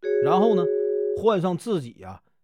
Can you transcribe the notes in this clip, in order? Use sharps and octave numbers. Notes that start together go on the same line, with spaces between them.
F#4 G#4 C#5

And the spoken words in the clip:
然后呢换上自己呀。